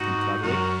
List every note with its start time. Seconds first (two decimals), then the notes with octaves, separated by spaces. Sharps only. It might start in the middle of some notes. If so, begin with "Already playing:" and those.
Already playing: G#2 D#4 F#4
0.43 F#2 F#4 A#4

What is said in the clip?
que entrarle,